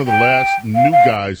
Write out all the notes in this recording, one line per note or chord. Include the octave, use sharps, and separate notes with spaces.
G5
F5
F5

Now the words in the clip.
of the last new guys